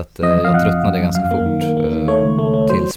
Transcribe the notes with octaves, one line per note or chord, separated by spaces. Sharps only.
F2 D#5
F2
F5
F2 F#5
F2
F#2
F#2
F#2 F5
A#3
D#3
A#3
A#3
D#3
A3 C#5
C#2
A3
A3
F#3 C5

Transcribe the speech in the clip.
att eh, jag tröttnade ganska fort. Eh, tills